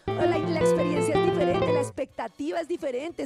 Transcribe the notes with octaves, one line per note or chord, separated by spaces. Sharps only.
A2 G4
A2 F4
G4
F3
F3 B4
A2 C5
A2 A4
F3 G4
G4
F3
F4
A2 G4
C5
A2 B4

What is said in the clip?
o la, la experiencia es diferente, la expectativa es diferente.